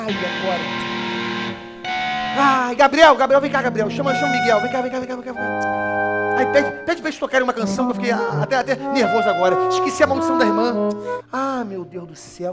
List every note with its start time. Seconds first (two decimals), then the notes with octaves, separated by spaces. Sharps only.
0.09 A#2 G3
1.85 A3 F#5
3.23 A#2 E3 A#3
4.07 F#5
5.35 G#2 G#3 G5
7.60 G3
7.76 B3
7.92 G3
8.05 G#3
8.18 A#4
8.31 D3
8.79 C#4
9.02 F5
9.46 F#4
9.96 F#2
10.13 E4
10.68 G#3
11.05 B4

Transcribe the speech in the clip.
Ai, e agora? Ai, Gabriel, Gabriel, vem cá, Gabriel. Chama, chama Miguel. Vem cá, vem cá, vem cá, vem cá. Vem cá. Pede, pede para eles tocarem uma canção que eu fiquei até, até nervoso agora. Esqueci a maldição da irmã. Ah, meu Deus do céu.